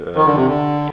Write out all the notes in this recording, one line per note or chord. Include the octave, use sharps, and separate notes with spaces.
D#3
D3
C3
D3